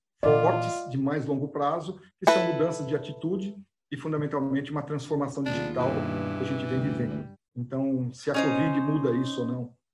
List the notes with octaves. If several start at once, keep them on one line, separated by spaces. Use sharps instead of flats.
A#2 E3 F4 D5 D#5
E4 A4 B4
D#2 G#3 B3 D4 F4
G2 B2 E3
D2 G3
C#4 D#4 C5